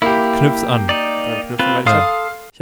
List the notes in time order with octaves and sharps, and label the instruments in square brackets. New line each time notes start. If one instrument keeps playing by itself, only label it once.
[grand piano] A#3 G4 [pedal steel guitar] E4
[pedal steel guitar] D#4 D5
C4 F4 B4
[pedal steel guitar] A4 C6 D#6 [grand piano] F5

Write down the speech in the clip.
Knüpf's an. dran knüpfen, weil ich Ja. habe ich